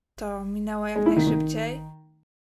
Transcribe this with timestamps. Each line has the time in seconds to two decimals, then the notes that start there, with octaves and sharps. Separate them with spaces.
0.96 G#3
1.06 E4
1.16 D#3
1.27 D#3